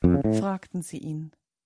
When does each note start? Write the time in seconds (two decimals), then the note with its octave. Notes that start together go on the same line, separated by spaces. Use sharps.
0.04 F2
0.14 C#3
0.24 A2